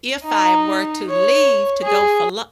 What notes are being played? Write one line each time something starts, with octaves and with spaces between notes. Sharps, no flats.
D#4
C#5
G#4